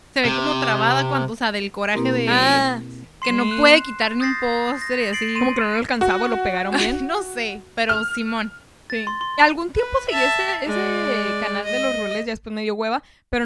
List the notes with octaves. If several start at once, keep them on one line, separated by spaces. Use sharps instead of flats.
C3
B2 A#3 C4 E4 G4 A#4
C6 C7 E7
F#6
D#6 G6 A6 A#6 C7
A#6
A6 C7 D7 F#7
C6 D#7
F#4
F6
A6
C6
C6
B4
E5 A5
G#3 D5
D#5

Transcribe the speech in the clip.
Se ve como trabada cuando, o sea, del coraje de Ah, que no sí. puede quitar ni un póster y así. Como que no lo alcanzaba, o lo pegaron Ay, bien. no sé, pero Simón. Sí. Algún tiempo seguí ese, ese canal de los roles, ya después me dio hueva, pero